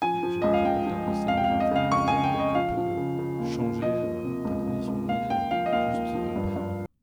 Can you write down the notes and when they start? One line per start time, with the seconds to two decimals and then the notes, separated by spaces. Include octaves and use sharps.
0.02 F3 G#5
0.23 F3
0.42 C#2 D#5
0.53 F5
0.65 C#2 G5
0.86 F3
1.08 C#2
1.28 F2 F5
1.37 G5
1.44 F5
1.50 F2
1.60 D#5
1.71 C#3 F5
1.91 F2 C#6
2.08 G#5
2.14 C#3
2.24 G5
2.34 C#3
2.40 D#5
2.55 F3 F5
2.77 F3
2.97 C#3
3.19 C#3
3.40 D#2
3.61 D#2
3.82 F3 D#5
4.03 F3
4.24 C3
4.45 C#2
4.67 C3
4.88 C#2
5.09 D#2 F5
5.30 D#2 G5
5.51 F3 F5
5.66 D#5
5.73 D#2 F5
5.93 D#2
6.15 F3
6.36 G2
6.56 G2